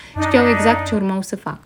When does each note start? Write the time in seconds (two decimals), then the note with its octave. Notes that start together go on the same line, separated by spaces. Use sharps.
0.16 F#2 D4 D#4